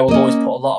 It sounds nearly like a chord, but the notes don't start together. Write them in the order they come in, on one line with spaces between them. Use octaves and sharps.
A#3 D#5 C#4